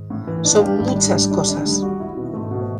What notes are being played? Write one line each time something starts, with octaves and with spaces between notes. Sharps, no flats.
A2
E3
D4
G4
G3
D4
G3
D4
D3
G3
F#4
E4
B2
A3
B2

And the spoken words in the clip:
son muchas cosas,